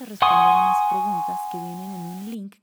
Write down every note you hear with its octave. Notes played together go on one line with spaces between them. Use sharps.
F#5 G#5 C6 C#6 D#6